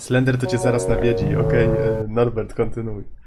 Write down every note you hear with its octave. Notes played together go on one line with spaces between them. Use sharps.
F#3
F#2
G1 C3 D#3
A2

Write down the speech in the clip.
Slender to cię zaraz nawiedzi. Okej, y, Norbert, kontynuuj.